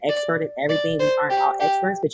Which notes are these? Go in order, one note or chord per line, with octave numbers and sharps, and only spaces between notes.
D5
D5
C5
G4
G4